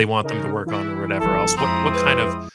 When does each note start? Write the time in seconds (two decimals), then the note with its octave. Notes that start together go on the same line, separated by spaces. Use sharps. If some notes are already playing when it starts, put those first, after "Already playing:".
0.23 C#3 D#4 A#4
0.66 E3 E4
1.21 G1 F3 A4
1.57 F2 G#3 C4 E4 A#5 D#6
1.94 B4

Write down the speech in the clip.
they want them to work on or whatever else. What what kind of